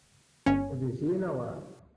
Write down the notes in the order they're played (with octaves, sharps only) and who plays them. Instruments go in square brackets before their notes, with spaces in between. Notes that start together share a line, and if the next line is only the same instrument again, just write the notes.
[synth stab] G1 C#4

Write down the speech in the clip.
ابن سينا